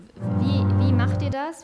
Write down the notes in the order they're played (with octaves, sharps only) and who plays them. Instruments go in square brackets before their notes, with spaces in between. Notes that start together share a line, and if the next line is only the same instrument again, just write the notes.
[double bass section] G2 A#2 F3 G3